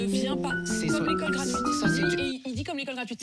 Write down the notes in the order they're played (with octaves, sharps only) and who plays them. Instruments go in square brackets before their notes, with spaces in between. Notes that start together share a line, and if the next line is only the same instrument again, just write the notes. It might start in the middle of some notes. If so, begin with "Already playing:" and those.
Already playing: [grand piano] G3
C4
F3
F3 F#6
A3 F#6
E4 F6
F#3 E6
F#3 F6
B3
E6
D4 D#6
E3 G6
F4 F#6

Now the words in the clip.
ne vient pas. C'est Comme son- l'école gratuite. ça, il, dit, et il dit comme l'école gratuite.